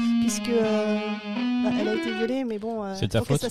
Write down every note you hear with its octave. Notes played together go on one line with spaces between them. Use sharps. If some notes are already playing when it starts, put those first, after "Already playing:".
Already playing: A#3
G#3
G#3
B3
B3
F#4
E4
F#4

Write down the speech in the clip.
puisque euh, bah, elle a été violée, mais bon, euh, C'est faut qu'elle faute.